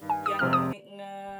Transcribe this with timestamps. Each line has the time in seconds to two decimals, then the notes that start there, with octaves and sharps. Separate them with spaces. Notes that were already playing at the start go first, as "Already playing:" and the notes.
Already playing: G2 D#3
0.10 G#5
0.26 D#6
0.39 F1 F2 C3 F6
0.53 D#6